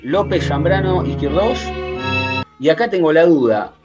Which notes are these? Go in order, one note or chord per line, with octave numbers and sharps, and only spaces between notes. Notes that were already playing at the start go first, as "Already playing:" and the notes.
E2 C#3
D2 F#4 C5
G2 C3 A#5 E6 G#6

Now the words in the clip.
López, Zambrano, Izquierdos. Y acá tengo la duda.